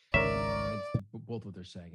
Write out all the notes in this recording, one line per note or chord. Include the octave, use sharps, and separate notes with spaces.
G#1 C#2 G#2 A#4 C#5 D5 E5